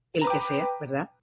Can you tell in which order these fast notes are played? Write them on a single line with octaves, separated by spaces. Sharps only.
A#5 B4 D6 G5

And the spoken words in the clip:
el que sea, ¿verdad?